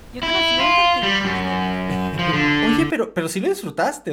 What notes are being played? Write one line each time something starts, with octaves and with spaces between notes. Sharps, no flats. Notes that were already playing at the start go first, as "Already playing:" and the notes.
E4
F4
G3
F#2
F3
D3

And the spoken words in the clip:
Yo conocí Undertale por ustedes. Oye, pero, pero sí lo disfrutaste.